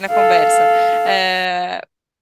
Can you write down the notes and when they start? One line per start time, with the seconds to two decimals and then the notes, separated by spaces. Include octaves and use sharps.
0.10 A4 F5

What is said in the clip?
na conversa. É,